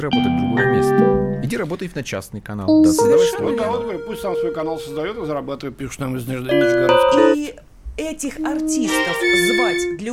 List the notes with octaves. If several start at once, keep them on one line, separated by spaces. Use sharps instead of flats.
C#2 B3 G5
G4 G6 A6 A#6
G3 B4
D#4
A#4
F4 D5
F#6
C5 C#5 A#5 B5 D#6
E4 A4 C5
D#4
G4 A#4 C5
F4 A6 C#7